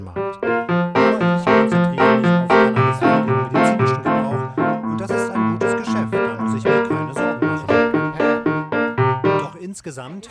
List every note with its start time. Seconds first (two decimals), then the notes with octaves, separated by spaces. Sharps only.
0.16 G3
0.43 A#3 F4
0.69 F3
0.95 A3 C4 G4 A#4
1.21 F3
1.47 A3 C4 G4 A#4
1.72 F3
1.98 A3 C4 G4 A#4
2.24 F3
2.50 A3 C4 G4 A#4
2.76 C3
3.01 D#3 A3 C4 F4
3.28 C3
3.54 D#3 A3 C4 F4
3.79 C3
4.05 D#3 A3 C4 F4
4.31 C3
4.58 D#3 A3 C4 F4
4.83 A2
5.09 G3 A#3
5.35 A2
5.61 G3 A#3
5.87 A2
6.12 G3 A#3
6.39 A2
6.65 G3 A#3
6.90 D#3
7.16 A#3 D4
7.42 D#3
7.69 A#3 D4
7.94 D#3
8.20 A#3 D4
8.46 D#3
8.72 A#3 D4
8.98 C3
9.24 D#3 G3